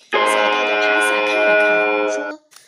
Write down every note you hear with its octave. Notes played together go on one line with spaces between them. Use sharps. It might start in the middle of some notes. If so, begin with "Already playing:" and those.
G#4 C5